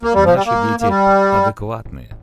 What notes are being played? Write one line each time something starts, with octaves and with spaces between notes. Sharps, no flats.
A#3
G3
F3
G3
A#3
A#3
G3